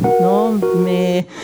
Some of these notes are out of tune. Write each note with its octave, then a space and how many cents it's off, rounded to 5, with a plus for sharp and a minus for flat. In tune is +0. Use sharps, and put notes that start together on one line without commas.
F#4 +0 A#4 +15 F#5 -10
F#4 +0 A#4 +0